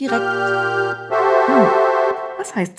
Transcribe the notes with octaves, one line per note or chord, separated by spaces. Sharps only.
A#2 G4 F6 G6
F#4 G4 A4 C5 E5